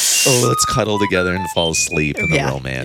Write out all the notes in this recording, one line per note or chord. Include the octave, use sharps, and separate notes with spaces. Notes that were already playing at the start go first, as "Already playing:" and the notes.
F7
D#6
B5
F6
A5
G7
D#7
D#7
D7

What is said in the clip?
oh, let's cuddle together and fall asleep and the Yeah, romance.